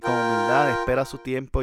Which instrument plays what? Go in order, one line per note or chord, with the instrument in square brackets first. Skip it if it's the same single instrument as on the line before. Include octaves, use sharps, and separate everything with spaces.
[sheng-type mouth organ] F4 A#4 G5